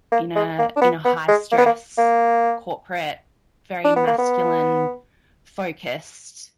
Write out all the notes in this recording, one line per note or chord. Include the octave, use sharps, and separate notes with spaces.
A#3
G#3
A#3
D4
B3
B3
G#3
A#3
B3
A#3
A#3
D4
B3
A#3
B3